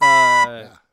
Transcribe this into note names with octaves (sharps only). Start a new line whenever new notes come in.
B5